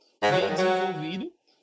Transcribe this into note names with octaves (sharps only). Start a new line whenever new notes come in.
G#2
F#3
G2
D#3
F#3